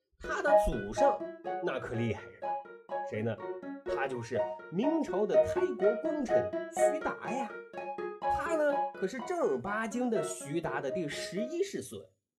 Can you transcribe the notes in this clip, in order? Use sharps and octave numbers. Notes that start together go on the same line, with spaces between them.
B4
D#5 G#5 B5
B4
D#5 G#5 B5
E4
G#4 C#5 F#5
E4
G#4 C#5 F#5
A#4
C#5 G#5 B5
A#4
C#5 G#5 B5
C#4
F#4 A#4 C#5
C#4
F#4 A#4 C#5
A#4
D#5 F#5 A#5
A#4
D#5 F#5 A#5
F#4
A#4 D#5 F#5
F#4
A#4 D#5 F#5
E4
G#4 D#5 F#5
E4
G#4 D#5 F#5
A#4
C#5 G#5
A#4
C#5 G#5
G#4
C#5 G#5 B5
G#4
C#5 G#5 B5
B4
F#5 B5
B4
F#5 B5
C#4
F#4 A#4 E5
C#4
F#4 A#4 E5
D#4
G#4 D#5
D#4